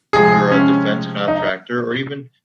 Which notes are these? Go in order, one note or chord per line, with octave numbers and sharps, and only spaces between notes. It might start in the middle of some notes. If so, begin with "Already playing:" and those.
C3 F3 G#3 G#4
C#4
D#4